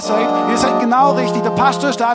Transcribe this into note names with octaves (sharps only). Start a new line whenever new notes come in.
F#3 G#3 A#3 D4 D#5
F3 G#3